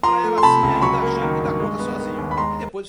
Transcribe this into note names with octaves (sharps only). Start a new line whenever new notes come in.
F3 A#5 C6
A3
C6
C3 A5 B5
C#2
F#3 B5 C#6
A#3
D#3
G2
G#3
B3
D#3
D#2
B5
G#3 A#5 C6